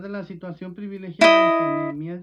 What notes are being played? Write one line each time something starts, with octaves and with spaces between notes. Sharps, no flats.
E4 D#5